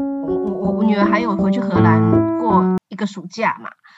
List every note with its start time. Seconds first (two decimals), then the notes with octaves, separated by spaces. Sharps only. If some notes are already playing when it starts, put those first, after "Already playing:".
Already playing: C#4
0.28 F#4
0.65 G3
1.01 E4
1.39 G3
1.75 A2
2.13 E4
2.50 F#3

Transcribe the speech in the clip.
我我我我女儿还有回去荷兰过一个暑假嘛，